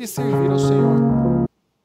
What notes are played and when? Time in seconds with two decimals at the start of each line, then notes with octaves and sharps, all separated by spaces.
0.17 C#3
0.33 C#3
0.48 C#3
0.63 C#3
0.79 A#3
0.94 A#3
1.09 C#2
1.25 F3